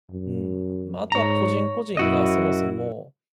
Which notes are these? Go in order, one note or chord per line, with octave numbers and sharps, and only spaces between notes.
F#2
G#2 C#5 A#5
F#2 E4 F#4 D#5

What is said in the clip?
うん。まあ、あとは個人個人がそもそも、